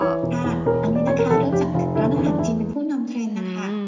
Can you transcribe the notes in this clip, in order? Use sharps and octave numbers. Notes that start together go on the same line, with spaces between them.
E3 C#5
E1
E2
E1 A#4
E1
D5
E1 C#5
A#4
F1 A4
F1 G4
F1 F4
D3 E4
E2
D4
E2 E4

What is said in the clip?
ค่ะอันนี้นะคะเริ่มจากร้านอาหารจีนเป็นผู้นำเทรนด์นะคะ